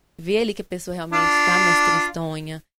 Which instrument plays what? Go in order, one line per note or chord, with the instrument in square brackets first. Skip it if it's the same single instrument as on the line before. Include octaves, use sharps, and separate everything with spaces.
[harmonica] D4 F4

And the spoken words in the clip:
vê ali que a pessoa realmente está mais tristonha,